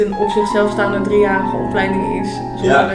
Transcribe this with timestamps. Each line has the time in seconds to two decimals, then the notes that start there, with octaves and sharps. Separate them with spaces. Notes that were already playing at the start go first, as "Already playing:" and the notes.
0.12 G#5
0.22 A5
0.31 A#5
0.40 B5
0.50 B2 C6
0.71 E4
0.92 C#4
1.11 G#3 B5
1.26 A#5
1.32 B2
1.42 A5
1.53 E4 G#5
1.73 C#4 A5
1.88 A#5
1.93 G#3
2.03 A5
2.15 B2 G#5
2.34 E4 G5
2.55 C#4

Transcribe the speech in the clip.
een op zichzelf staande driejarige opleiding is, zonder